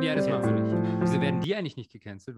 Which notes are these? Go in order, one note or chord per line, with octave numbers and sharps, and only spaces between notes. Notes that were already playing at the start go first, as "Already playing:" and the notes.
Already playing: C4
G3
A2
F3
F3